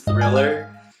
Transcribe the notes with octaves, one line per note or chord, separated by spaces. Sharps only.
G#2 D#5
G#5
G#3
F5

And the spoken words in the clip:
Thriller,